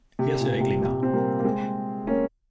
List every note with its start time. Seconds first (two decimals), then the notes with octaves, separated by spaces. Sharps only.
0.19 C3
0.40 A#2
0.60 C3
0.82 C3
1.03 C4
1.13 G3 A#3
1.40 A#3
1.44 G#3 C4
2.07 A#3 C#4